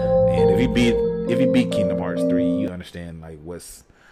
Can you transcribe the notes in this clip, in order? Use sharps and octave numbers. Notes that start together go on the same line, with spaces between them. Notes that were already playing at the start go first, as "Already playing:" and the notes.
Already playing: A1 A2 F3 A3 C5 G5
A2
A3 A#4
A1
A3 A#4
F3
C4 C5
A#2
A3 D5
F3
C4 D5
A#2